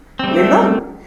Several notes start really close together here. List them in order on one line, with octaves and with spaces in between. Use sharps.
C4 G3 A3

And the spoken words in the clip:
לנוי.